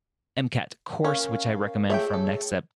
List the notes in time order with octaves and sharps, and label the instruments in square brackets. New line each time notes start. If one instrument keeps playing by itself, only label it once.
[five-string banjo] C#4 [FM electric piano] A#4 F5
[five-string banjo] A3 E5 G5 [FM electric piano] G#4 C#5
[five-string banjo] A4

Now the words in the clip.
MCAT course, which I recommend from Next Step